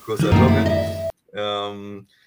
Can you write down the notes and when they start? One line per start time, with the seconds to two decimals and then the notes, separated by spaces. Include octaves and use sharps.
0.19 D3 F3 D#4
0.32 F#2 C3 D#3 A3 A#3
0.48 E4
0.66 D#5 E5